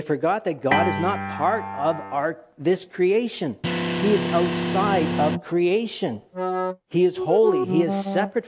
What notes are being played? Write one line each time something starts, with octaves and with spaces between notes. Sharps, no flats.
G2 G5 B6 F#7
F3 B3
F#3
F#4
A#4
F#4
F#3
G3
G3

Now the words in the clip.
forgot that God is not part of our, this creation. He is outside of creation. He is holy. He is separate